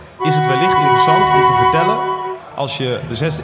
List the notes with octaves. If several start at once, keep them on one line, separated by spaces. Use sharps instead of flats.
F#4 B5 C#6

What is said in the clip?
is het wellicht interessant om te vertellen... als je de zesde...